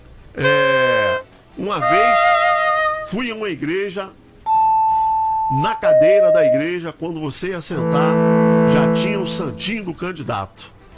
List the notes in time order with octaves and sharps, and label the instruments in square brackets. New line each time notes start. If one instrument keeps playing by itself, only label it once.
[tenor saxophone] C5
[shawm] D#5 [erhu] F5
[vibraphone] A5
D#5
[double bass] E3 A3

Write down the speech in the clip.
é, uma vez Fui a uma igreja, na cadeira da igreja, quando você ia sentar, já tinha o santinho do candidato,